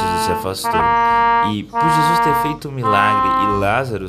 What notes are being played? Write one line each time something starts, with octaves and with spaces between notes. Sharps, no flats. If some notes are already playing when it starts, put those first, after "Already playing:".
Already playing: A3
A#3
A3
A#3
A#3
C4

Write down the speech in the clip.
Jesus se afastou. E por Jesus ter feito um milagre e Lázaro